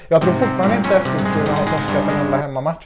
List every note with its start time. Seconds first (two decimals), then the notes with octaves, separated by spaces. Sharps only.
0.21 G#2 C3
0.42 C4
0.63 G2 A#2
0.84 F2 C#4
1.05 G2 C3
1.18 G2
1.25 G#3
1.32 G#2
1.46 G#2 D#3 G3
1.56 D#3 G3
1.67 C#3 F3 G#3
1.77 C#3
1.88 G2 C#3
2.09 G#3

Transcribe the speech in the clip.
Jag tror fortfarande inte Eskilstuna har torskat en enda hemmamatch.